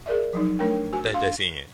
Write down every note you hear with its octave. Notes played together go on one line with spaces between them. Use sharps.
G#4 A#4 D5 E5
F3 F#3 D#4
A3 D4 A#4 C#5 G5
F#4 G#5
D4 F5 C6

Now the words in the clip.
大体1000円。